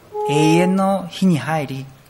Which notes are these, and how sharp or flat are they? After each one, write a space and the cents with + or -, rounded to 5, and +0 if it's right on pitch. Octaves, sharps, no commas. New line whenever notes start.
G#4 +25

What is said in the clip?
永遠の火に入り